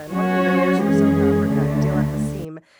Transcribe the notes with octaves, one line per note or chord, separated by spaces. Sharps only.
F#3 C#4 F#4 C#5
F#2 E3 G#3 C#4 G#4
D2 D3 A3